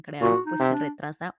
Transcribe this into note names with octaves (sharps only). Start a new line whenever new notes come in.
A#2 F#4
D#4
C3
D4